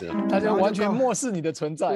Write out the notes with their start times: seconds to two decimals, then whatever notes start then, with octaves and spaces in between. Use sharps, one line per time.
0.10 E4
0.14 G#3
0.17 G3
0.21 C4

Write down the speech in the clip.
他就完全漠视你的存在。